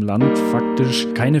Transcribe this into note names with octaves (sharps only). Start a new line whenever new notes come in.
G3 A#3 D#4